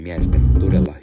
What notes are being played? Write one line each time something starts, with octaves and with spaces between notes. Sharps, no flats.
D#1 A1
B1
F2 C4
C3 F#3